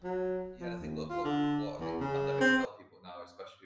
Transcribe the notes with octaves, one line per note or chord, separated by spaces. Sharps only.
F#3
F3
D#2
F4
D3
E2
C#3
C4